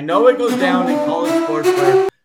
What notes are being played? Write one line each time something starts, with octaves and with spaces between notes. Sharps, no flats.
D4
C#4
B3
C#4
B3
D4
E4
F#4
F#4
G4